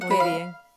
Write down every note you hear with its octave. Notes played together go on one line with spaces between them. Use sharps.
F#5
B5
F5